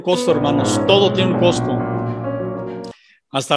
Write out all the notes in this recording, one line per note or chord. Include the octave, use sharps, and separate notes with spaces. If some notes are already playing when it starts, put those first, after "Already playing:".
B3
A#1
F3
G#2
C#4
B1
G#3
B2
A#1
A#1
F#3
A#2
A#2
A#2
C#4
F#3
A#3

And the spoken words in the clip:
costo, hermanos, todo tiene un costo. Hasta